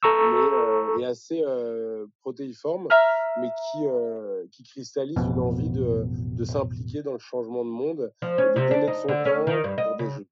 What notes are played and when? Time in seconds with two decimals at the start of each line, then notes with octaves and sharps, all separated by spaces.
0.03 A4 A#5 C#6 E6
2.90 E5 A#5 F6
5.16 A1 F2 B2
8.22 F3
8.38 C#4
8.56 C3
8.71 D4
8.87 D#4
9.08 D3
9.25 C#4
9.47 D#3
9.64 G2
9.78 D#5
9.99 C#3